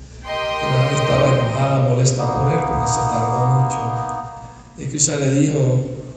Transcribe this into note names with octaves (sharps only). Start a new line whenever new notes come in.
G4 A#4 D#5 G5 C6
A#3 B3 D#4